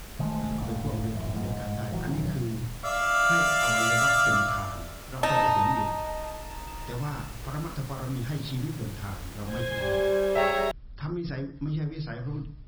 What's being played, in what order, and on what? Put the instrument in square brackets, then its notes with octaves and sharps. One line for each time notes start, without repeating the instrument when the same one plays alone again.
[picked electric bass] C3 D#3 G#3 A3
F#1 D2 A2 A#3
A1 F#2
G#2
A1 E3 F#3
D#1 B1
[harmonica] D5 E5 F5
[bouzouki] D#4 [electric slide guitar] A5
[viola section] C5 G#5
[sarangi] G3
[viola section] G#4 C#5 A#5 [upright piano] E5 G5